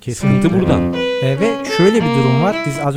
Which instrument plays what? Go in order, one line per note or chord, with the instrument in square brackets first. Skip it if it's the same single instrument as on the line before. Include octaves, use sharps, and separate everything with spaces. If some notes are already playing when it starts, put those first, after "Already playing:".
[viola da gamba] G3
F2
B4
C#4
A4
A#3
E4